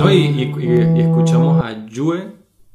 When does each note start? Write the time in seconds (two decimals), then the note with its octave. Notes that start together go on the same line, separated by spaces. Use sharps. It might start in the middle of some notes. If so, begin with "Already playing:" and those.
Already playing: D3
0.57 E3